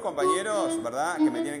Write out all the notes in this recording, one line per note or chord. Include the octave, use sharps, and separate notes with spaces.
F#4
E4
D#4
E4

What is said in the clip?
compañeros, ¿verdad? Que me tienen